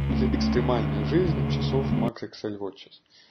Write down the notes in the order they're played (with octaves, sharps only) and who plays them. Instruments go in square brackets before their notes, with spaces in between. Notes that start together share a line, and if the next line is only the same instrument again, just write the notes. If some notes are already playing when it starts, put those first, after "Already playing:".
Already playing: [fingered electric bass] C#2 C#3
A3 C#4
A3 C#4
D2 D3
D2 C#3
D3 G#3 B3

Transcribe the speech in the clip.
Или экстремальная жизнь часов Max Excel Watches.